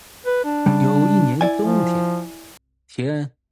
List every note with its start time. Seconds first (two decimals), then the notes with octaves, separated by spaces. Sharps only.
0.26 B4
0.45 D4
0.66 C#3 G3
1.41 E4 D5 G#5
1.62 F3